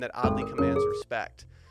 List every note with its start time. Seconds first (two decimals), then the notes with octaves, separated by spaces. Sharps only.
0.23 G#1 A4
0.42 A#4
0.58 F#2 C#3 A#4
0.76 G#4